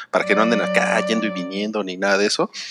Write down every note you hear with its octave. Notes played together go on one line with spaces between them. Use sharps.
F#3 D5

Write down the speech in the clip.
Para que no anden acá yendo y viniendo ni nada de eso.